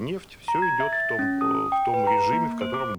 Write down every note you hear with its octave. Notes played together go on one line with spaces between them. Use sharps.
A#5
G#6
E5
A6
C#4
D#6
G5
B4
A#5
A#3
C5
D6